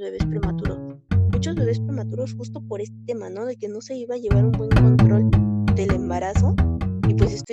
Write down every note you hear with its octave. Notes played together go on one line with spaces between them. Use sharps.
D#3
E3
C#3
F#2
F#2
A2
B2
C#3
A2
B2
A2
G#2
F#2
E2
F#2
E2
F#2
A2
C#3